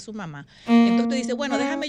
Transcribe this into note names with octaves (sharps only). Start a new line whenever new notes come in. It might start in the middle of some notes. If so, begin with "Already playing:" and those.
A#3
C#4